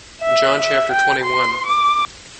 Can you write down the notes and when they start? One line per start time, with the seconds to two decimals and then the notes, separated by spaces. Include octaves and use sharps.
0.21 E5
0.60 E5
0.92 G5
1.24 C6
1.66 D6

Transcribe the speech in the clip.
John chapter 21?